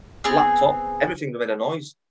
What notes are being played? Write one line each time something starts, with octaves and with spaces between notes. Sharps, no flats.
B3 C4 G#4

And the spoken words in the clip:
laptop, everything made a noise.